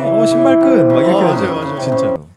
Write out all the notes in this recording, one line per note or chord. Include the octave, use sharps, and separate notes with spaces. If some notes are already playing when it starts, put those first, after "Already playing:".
Already playing: E3
E3
C3
C#3
D3
D#3
C#3
C#3
C#3
C3
C#3